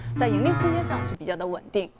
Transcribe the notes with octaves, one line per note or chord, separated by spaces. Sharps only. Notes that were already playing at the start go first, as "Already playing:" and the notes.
Already playing: A#2
D3
D3
C#3
G2 B2
A#2
B2